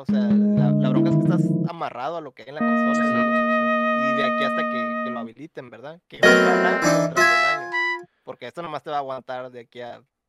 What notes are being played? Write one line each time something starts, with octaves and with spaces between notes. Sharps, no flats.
G#3
G#3
D3
B3
E4
D#3
F3
A#3 D#5
F#3 A3 B3 C4 A#4 D#5
E3 D4 D#4
F4 E5 G#5
B5